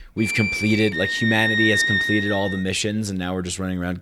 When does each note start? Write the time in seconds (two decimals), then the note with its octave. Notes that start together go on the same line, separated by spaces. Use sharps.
0.21 D7
0.96 A#6